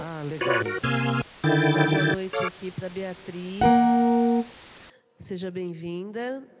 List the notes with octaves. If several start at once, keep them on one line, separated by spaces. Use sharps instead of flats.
F4 F#4 B4 C#5 D5
F#4 A#4
C3 A#3 G#5 C6 E6 F6
D3 D#3 E4 G5 A6
A4 C#5 F5 D6
A#3 A#4 F#5